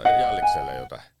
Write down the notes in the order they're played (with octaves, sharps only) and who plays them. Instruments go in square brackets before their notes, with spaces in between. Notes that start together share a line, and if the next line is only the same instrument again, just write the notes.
[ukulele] D#5 [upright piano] F#5
[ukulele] G#5